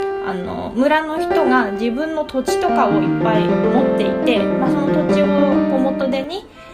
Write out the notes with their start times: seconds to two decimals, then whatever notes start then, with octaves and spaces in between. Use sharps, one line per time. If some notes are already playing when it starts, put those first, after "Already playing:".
Already playing: G4
1.17 F4
1.30 G4
1.46 G4
2.48 G4
2.68 A#3
2.90 D#3
3.05 D#3
3.20 F3
3.34 F3
3.49 G3
3.64 A3
3.78 C4
4.00 C4
4.22 D#4
4.36 G3
4.50 F3
4.65 D#3
4.87 F3
5.09 G3
5.24 G3
5.38 D4
5.52 D#4